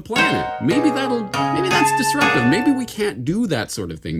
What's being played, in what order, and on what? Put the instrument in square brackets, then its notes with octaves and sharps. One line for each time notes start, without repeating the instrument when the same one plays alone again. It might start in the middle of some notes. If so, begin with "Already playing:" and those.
[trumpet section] A#4 D#5 F#5 [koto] C5 C#5
[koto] B2 [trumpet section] G3 C#4 G#4
[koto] C#3 [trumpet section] D#5 G#5
[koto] G#4 [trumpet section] A5
[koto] A#2 D4 G#4 [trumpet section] C#5 F#5 A5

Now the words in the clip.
planet. Maybe that'll, maybe that's disruptive. Maybe we can't do that sort of thing.